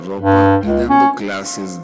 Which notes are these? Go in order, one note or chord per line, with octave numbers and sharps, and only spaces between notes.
G2
C#2
C#4